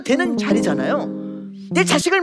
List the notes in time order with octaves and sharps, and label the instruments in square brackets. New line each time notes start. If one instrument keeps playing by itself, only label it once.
[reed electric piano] C4
A#3
G#3
[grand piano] D#3 G#3 C4 D#4 [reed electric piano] G3
[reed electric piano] F3